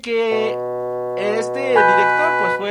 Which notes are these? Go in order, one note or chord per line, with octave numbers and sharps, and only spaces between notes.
B2
B4 G#5 B5 G6